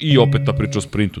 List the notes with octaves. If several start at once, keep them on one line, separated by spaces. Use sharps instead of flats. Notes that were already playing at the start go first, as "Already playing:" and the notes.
C#3